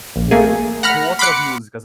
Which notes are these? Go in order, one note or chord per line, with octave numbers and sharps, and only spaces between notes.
A#1
A3 A#3 G#4
F#5 A#5 B5 F6
B5 C6 D6 F#6 C#7